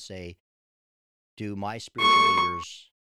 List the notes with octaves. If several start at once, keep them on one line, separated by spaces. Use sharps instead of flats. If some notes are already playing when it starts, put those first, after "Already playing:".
C#6